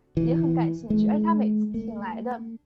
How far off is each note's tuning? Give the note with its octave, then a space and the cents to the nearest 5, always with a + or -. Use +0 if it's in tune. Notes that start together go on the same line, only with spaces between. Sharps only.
E3 +0
G#3 +45
A#3 -45